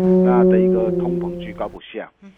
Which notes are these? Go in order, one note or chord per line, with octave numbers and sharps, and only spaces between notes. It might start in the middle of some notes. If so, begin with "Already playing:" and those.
Already playing: F#3
F#3
F3